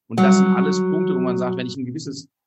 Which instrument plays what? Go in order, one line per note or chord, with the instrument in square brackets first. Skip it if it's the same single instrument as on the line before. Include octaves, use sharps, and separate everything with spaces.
[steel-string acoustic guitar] F#3 [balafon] G3